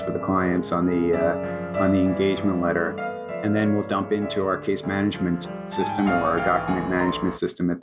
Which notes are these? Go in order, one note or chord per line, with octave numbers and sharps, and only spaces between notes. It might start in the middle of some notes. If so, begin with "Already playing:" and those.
Already playing: G#1 F#2 D5 E5
C#3
G#3
C#3
F#2 D5 E5
F3
G2 D5 E5
E3
G2
A3
B3 D#5 F5
F3 D5 E5
G#2 C#5 D#5
G#3
D2 D5 E5
D3
D2
F3
G3
A5
G#2 G#5
G5
F#5
A#1 D#5 F5
E3 F5 G5
D2 F#5 G#5
D3 A#5 C6